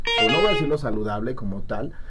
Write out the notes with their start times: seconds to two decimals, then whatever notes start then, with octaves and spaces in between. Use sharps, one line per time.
0.07 A#4
0.18 F5
0.29 G#4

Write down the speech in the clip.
o no voy a decirlo saludable como tal,